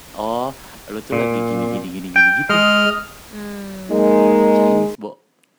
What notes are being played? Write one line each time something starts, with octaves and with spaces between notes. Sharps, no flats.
A#2
G5
G#3 D#5 F6
G#3 A#3 D#4